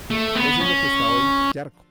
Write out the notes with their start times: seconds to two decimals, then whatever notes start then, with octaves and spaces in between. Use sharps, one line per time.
0.10 A3
0.35 B3
0.60 C#4